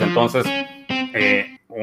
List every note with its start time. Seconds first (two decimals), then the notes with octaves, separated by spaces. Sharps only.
0.01 F3
0.46 C#4
0.91 C4
1.21 C4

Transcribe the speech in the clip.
Entonces, eh,